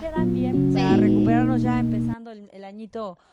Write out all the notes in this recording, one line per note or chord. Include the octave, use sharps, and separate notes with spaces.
A#2 F#3 B3 F4
C#3 F#3 C#4 F#4
A#2 G#3 B3 D#4 F#4
B2 A#3 D#4
B2 A#3 D#4